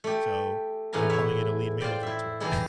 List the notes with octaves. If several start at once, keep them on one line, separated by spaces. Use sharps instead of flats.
A3 G4
E2 A2 B4 F5 G#5 A#5
E4 C#5 E5
F4 C5 D5 G5
E4 E5
E3 G3 D#4 E4 G#4